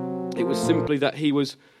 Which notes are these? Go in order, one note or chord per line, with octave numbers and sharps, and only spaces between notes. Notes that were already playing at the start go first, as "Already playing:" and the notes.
Already playing: C3 F#3 C4
F3 A#3
A3
A#2 A#3